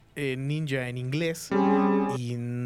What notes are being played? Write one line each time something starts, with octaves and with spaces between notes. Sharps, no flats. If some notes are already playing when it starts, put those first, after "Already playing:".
G3 C4 C#4 G#4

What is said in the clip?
eh, Ninja en inglés y